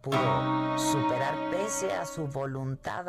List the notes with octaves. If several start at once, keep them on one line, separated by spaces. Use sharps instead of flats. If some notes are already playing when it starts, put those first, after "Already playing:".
C3 G3 C#4 D#4 C#6 D#6 E6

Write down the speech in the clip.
pudo superar pese a su voluntad,